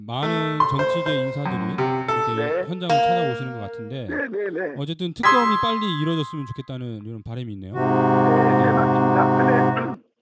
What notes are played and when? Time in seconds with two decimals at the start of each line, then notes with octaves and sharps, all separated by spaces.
0.23 A3
0.60 C6
0.79 C5
1.06 C5
1.46 F#2
1.78 C3
2.08 A4
2.89 A#3
5.23 C6 D#6 E6 G#6 B6
7.74 G#2 C3 F#4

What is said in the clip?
많은 정치계 인사들이 이렇게 네. 현장을 찾아오시는 것 같은데 네, 네, 네, 어쨌든 특검이 빨리 이루어졌으면 좋겠다는 이런 바람이 있네요. 네, 네, 네. 맞습니다. 네,